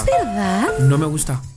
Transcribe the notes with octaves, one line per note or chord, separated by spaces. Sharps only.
F5
A4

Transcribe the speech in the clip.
¿Es verdad? No me gusta.